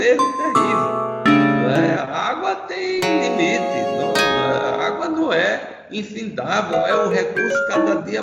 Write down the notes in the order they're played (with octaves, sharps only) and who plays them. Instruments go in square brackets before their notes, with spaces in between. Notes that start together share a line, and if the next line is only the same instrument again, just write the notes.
[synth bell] C6 [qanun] D6
[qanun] B2 A3 G#4 [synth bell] C#6 D6 E6
[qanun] C#3 G3 [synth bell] A3 D4
[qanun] E3
[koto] F#3 [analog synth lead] G#4 [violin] C#5 [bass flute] F5
[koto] D#4 G#5
[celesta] C5 E5 F#5
A#4 D#5 C#6 E6
A#4
F#4 G#4 G6 G#6 D7
C#5 F6
D#4 E4 C#5 D#5 C#6